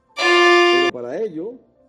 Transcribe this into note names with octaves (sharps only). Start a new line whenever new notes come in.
F4 D6